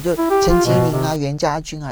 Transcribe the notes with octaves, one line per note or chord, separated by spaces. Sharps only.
E4
G4
F4
B2
C3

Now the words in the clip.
就陈吉宁啊、 袁家军啊。